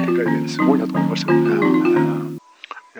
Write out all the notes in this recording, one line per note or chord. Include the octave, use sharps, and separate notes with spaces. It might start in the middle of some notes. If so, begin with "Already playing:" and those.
Already playing: F3 C4
F4
D#3 A#3 C#4
F#3 C4 D#4
D#3 F#3 A#3 C#4
D#3 A#3 C#4 F4
F4
F3 C4 D#4
D#4
F4
D#3 A#3 C#4